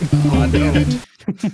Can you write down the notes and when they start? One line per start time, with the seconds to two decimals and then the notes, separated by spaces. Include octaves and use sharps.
0.12 D3 D4
0.24 D4
0.33 D#2 C4
0.54 D#2 D4
0.74 D3 D4
0.87 B3